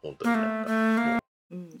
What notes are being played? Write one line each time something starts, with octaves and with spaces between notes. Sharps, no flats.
A#3
A3
A3
A#3